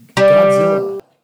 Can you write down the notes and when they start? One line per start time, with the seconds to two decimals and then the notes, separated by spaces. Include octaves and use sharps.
0.17 G3